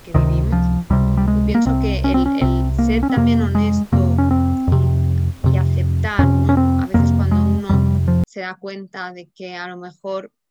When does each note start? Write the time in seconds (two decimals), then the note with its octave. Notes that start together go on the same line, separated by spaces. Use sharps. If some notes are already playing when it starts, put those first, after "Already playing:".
0.15 C#2 C3 D#3
0.52 F3
0.90 C#2 C3 G3
1.17 G3
1.28 G#3
1.55 A#3
1.65 C2 C3 C4
2.04 C#4
2.14 C4
2.26 C#4
2.41 C2 C3 C4
2.79 A#3
3.03 C#4
3.10 C4
3.17 F2 C3 A#3
3.55 G#3
3.92 F2 C3 A#3
4.18 C#4
4.31 C4
4.67 F2 C3
5.44 F2 C3
6.19 F2 C3 C#4
6.49 C#4
6.57 C4
6.94 F2 C3 A#3
7.31 G#3
7.69 F2 C3 G3
8.08 F3